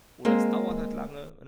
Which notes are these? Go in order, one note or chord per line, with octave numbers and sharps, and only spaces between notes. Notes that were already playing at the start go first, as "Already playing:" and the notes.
G#3 A#3 C4